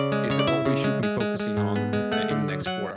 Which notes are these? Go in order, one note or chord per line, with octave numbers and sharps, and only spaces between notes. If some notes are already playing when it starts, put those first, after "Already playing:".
Already playing: C#3 D5
G#3
C#3 C#5
D5
E4 E5
C#3
G#3
G#3
G#3
G#3
G#2
B3
G#3
A3 F#5
D3
F#3
F#3 F#5